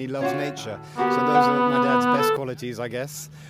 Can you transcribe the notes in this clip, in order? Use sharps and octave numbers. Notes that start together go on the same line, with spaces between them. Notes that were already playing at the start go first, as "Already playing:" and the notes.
C#4 F4 F#4
A2
A#3 B3 F#4 G4
A3 B4 F#5
A4